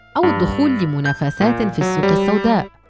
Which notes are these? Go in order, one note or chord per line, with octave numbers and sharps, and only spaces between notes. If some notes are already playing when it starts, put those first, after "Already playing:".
G2
G6
A#2
F#3
G3